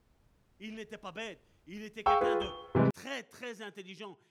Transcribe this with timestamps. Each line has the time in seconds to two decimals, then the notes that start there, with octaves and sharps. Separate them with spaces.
2.06 G#4 F5 G5 C#6 E6
2.21 F4 G#4 B4
2.42 G7
2.75 C3 E3 G3 G#3